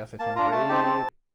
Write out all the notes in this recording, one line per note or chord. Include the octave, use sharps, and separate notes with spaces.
A#3 A5
D4 F4 A#5
A3 A5
C4 D#4 G4
C4